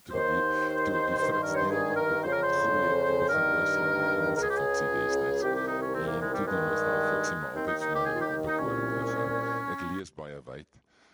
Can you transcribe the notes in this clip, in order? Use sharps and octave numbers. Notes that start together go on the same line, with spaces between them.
D#2 D#3 C5
G2 D#3 C5
C5
A#4
C#5
C5
G#4
A#4
F2 C#3 C5
A#4
C5
G2 D#3 A#4
C#2 C#3 G#4 A#4
G4
G#4
C2 C3 D#3 G4
G4
D#4
C#4
C4
A#3
G#3
G3
G2 D#3 G#3
D#2 D#3 C4
D#4
D#4
G4
G#4
F4
G4
D#4
C2 A#2 C#4